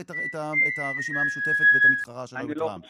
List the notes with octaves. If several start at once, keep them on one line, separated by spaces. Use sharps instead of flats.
B6
C7
B6
B6
A#6
G#6